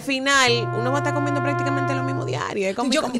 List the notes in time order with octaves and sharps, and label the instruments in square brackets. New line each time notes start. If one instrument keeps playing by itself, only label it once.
[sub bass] B2 [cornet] F4